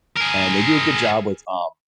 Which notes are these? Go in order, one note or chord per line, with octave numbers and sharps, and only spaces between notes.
G#4 A#4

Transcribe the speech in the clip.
and they do a good job with. Um,